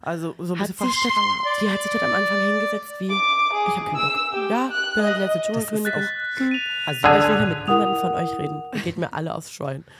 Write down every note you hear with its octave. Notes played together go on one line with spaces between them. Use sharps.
C6
D5
D6
G#4
E6
G4
F#6
D#5
F#6 A6 B6
D#7 F7
D3 G#4 F#6 G#6
E4 A#4 F#5 D#6 F7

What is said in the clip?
Also so ein bisschen sich dort, verschallert. die hat sich dort am Anfang hingesetzt wie, ich habe keinen Bock. Ja, bin halt die letzte Dschungelkönigin. auch- Hm. also- Aber ich will hier mit niemandem von euch reden. Ihr geht mir alle aufs Schwein.